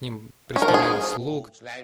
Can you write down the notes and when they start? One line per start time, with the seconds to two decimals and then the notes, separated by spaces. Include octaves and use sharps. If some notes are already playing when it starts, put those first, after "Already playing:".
0.56 C#4
0.62 A#4
0.68 F3
0.74 G#4